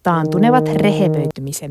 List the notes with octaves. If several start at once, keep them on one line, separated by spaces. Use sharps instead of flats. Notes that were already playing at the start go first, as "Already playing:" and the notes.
D#3